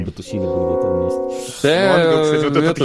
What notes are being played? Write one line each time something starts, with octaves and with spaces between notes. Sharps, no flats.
B3 C#4 F#4 A#4 C5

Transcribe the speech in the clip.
okay. бы тусили бы где-то вместе. Да, ну, Ангел, кстати, вот этот это...